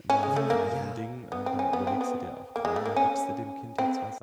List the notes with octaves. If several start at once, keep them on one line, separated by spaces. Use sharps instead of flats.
C#4
G#3
A3
A#3
B3
C4
C#4
B3
C4
B3
A#3
G#3
A3
A#3
C#4
C4